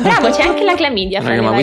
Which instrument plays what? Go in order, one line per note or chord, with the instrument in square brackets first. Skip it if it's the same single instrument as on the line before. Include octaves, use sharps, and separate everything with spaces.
[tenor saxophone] D4 [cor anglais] G4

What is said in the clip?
bravo, c'è anche la clamidia Raga, ma voi varie...